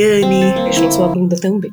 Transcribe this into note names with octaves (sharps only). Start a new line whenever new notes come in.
C4
A4
A#3
E4